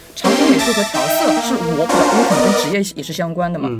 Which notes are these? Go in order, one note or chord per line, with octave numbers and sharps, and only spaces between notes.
A#3 C4 C#4 G4 C6
E5 A5 D6 A6 A#6
D#4 E5 G5
A#3
C#4 D4 F4 F#4 A#4 C5
B3 A#4 D5 D#5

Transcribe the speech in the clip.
场景美术和调色是我比较，因为可能跟职业也是相关的嘛。